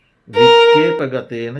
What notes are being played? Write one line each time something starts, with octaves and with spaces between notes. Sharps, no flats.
A#4